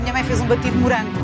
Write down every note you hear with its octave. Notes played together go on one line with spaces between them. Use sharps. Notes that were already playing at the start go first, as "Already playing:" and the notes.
Already playing: E2 C3
D3
E3 F#3 G3 B3 D4 A4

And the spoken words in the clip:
minha mãe fez um batido de morango.